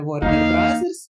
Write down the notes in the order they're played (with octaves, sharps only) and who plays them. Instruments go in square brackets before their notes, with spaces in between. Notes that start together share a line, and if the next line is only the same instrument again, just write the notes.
[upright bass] E2 [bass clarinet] A#3 [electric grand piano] D#4 [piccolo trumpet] F5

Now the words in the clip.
Warner Brothers,